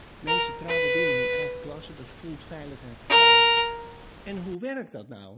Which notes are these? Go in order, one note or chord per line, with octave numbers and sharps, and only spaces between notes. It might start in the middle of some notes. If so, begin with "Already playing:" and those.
A#4
B4
A#4